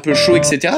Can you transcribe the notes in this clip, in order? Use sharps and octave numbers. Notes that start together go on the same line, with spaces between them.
E1 D5
D3